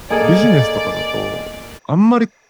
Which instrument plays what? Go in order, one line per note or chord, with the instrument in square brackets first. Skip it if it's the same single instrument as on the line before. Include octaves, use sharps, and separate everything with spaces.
[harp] A#3 G#4 A4 [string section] D5 [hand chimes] D#5 G#5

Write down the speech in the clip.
ビジネスとかだと、あんまり